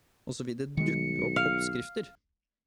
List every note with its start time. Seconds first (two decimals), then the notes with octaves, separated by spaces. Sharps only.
0.77 B1 D#3 G3 G#3 C#7
1.36 F5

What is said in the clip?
og så vil det dukke opp oppskrifter.